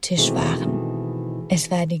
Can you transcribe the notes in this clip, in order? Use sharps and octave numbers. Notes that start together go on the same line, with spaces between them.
B2 D#3 E3 G#3 A3 C4